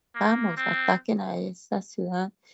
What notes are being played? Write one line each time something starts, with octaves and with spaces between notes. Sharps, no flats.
A#3
C4